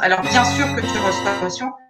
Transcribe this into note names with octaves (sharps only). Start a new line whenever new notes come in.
F#2 C#3 C#4 A5 D#6 B6
A#2 C4 A#5 B5 B6